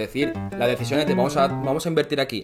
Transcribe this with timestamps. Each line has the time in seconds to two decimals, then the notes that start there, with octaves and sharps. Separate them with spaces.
0.22 E4
0.35 G2
0.52 G3
0.65 C#5
0.79 A#2
0.94 D4
1.07 F#3
1.26 D3
1.38 F#3
1.50 C3
1.64 C#4